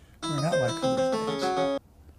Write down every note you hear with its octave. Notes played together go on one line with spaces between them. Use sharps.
E4
D#5
C5
E4
C4
C4
A3
C#3
F#3
C#3